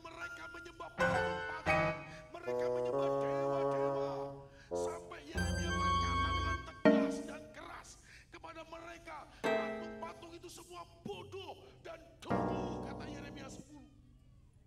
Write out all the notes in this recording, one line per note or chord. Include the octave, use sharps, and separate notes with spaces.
F6
D1 G#1 F2 C5 F#6
A4 C5 F#5
G1 E3 D#5 G5 C#7 D#7
B2
C#3
F2
B1 F2 G6
C#6
G3 A3 C#4 D4 A#4 D#5
A3 C4 G#4 A#4 E5
B1 G2 A#3